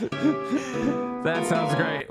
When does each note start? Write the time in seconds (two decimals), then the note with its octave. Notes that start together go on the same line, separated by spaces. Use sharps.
0.12 C#4 G4 E5
0.74 B3 E4
1.35 A3 F4 A4 A#4
1.55 B4 D5 E5
1.69 C#4 G#5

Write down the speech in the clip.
That sounds great.